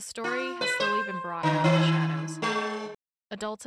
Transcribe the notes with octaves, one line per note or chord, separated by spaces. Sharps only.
F4
B4
C5
D3
D#3
G#3